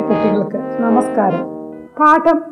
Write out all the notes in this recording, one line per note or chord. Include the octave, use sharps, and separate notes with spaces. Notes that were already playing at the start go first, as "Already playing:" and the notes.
Already playing: D#2 D#3
D#4 G#4
D#2 D#3 C4
D#4 G#4
C4 F4